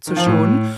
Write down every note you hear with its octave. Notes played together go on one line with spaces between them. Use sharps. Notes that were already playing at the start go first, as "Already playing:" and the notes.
D#3
F3
A2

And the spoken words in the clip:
zu schonen.